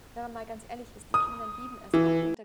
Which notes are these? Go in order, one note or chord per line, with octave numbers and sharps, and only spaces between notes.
D#6
E3